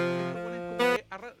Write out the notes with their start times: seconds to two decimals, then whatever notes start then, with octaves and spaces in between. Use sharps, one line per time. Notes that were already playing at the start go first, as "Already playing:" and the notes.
Already playing: C3 F3
0.35 F3
0.78 B3